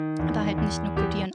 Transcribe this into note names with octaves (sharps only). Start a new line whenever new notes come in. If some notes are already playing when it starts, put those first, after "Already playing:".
Already playing: D#3
E2
E2
E2 G4